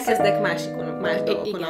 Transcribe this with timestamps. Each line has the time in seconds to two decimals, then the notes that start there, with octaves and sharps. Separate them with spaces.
0.07 F#5
0.19 D#3 D5 F5
0.47 B3
0.75 B3
1.03 G#3 B4 D#5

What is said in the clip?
elkezdek másikon, más dolgokon igen.